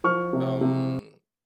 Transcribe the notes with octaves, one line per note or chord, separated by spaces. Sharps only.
F3 C#6 F6
C3
C3